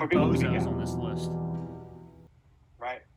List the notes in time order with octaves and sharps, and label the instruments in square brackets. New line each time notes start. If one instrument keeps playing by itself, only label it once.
[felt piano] E2 B2 F3 G3 C4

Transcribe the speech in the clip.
For people to be bozos on this list. right?